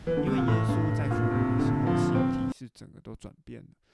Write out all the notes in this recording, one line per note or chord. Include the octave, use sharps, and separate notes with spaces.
E3
D3
C3
A#2
A2
G2
A#2
C3
D3
F3
C4